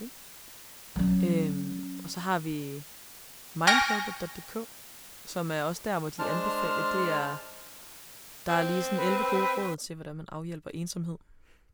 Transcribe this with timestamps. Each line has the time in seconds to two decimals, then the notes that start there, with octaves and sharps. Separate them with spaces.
0.96 F#3 C#4
3.67 G5 G#5 C#6 F6 A#6 D7
6.19 G#3 D4 C5 A5 F6
8.49 C4
8.96 B4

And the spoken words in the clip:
Ikke? Øhm, og så har vi mindhelper.dk, som er også der, hvor de anbefaler, det er, der er lige sådan 11 gode råd til, hvordan man afhjælper ensomhed.